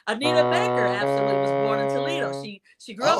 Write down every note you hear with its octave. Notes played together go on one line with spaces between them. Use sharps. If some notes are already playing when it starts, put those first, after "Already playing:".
B2
C#3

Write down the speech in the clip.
Anita Baker absolutely was born in Toledo. She she grew oh.